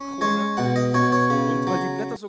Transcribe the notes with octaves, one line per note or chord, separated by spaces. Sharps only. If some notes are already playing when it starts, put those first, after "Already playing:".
Already playing: C#4
G#3 C#5
B2 F#5
D#5
B2 C#5
C#5
C#3
F#3